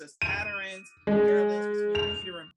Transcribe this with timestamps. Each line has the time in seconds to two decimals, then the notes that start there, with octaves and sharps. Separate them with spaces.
0.22 D#7
1.07 G#3
1.95 F7